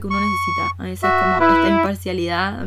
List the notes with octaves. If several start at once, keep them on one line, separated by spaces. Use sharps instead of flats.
C#6
F#4 E5
E4 B4